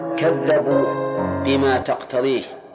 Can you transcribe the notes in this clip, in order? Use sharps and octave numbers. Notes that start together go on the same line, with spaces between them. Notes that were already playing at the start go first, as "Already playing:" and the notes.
Already playing: E3 C#5
C#3
C#3 C5
F#2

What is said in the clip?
كذبوا بما تقتضيه